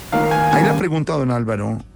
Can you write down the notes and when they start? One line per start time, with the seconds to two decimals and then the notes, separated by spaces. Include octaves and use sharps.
0.12 D#2 D#3 A#3 F4 F5
0.31 G#5
0.51 D#2 C#3 G3 A#3 G#5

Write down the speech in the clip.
Ahí la pregunta, don Álvaro,